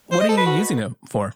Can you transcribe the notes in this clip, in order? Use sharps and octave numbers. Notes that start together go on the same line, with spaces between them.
C5
D#5
A4
B4
F#4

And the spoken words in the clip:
What are you using it for?